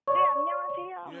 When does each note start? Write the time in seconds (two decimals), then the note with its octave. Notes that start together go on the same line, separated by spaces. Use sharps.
0.08 C#5 D5 C#6